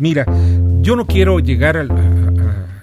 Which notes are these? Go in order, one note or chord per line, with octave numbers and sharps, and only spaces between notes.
F2
E2
F2